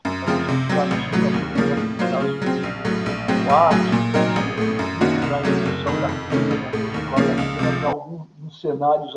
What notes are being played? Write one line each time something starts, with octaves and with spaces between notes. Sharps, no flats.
F#2
C#3 F3 C4
C3
F#3 C4
A1
A2 F#3
D#2
C#3 F3 A#3 C#4
A2
F#3 A#3 F4 C5
C#3
F#3 C4
A#1
A2 F#3 A3
A#1
A2 F#3 C4
A#1
A2 F#3
A#2
F#3 C4 D#4 A#4
A1
A2 A3
F#2
D#3 A#3 C#4 F#4
C2
C3 F#3 A3 C#4
F#1
F2 D#3
F2
C3 D#3 A3 C#4
A1
A2 A3
D#2
C#3 F3 A#3 C#4
C#2
C3 F3